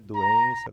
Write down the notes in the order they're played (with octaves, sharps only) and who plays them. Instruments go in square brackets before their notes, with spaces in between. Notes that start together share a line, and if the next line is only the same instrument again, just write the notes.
[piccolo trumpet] A#5